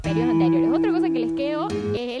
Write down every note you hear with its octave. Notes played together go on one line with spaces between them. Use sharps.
E3
G#2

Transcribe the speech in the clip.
periodos anteriores. Otra cosa que les quedó es